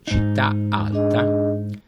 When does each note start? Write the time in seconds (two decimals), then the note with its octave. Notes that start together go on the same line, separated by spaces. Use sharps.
0.07 G#2 D#4
0.92 D4 G#4 D#5